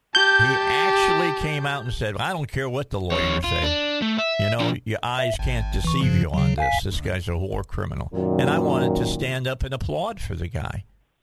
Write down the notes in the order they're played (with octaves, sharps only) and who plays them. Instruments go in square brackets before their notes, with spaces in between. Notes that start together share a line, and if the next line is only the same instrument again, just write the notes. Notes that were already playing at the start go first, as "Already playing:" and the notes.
[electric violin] G4 A5 [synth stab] G6
[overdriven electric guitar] F2 C#5
F4
D4
A3
E5
F3 D4
[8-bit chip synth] E5
G#1
E3 C#6
G2 C#3 F3
C#3 F#3
F5 G#5 B6
[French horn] F#2 [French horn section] A#2 D#3